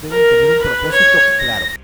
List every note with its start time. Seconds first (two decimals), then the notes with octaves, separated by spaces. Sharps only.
0.11 A#4
0.62 B4
0.92 C#5
1.40 A#6